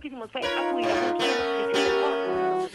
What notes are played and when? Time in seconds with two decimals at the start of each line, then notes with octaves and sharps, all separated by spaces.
0.42 D#4 F4 A#4 B4 C#5
0.82 G#2 B2
1.19 A3 B3 C#4 A#4
1.74 A3 B3 C#4 G4
2.26 E3 G3 F#4